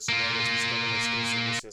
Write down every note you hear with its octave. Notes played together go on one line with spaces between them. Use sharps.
A#3 F4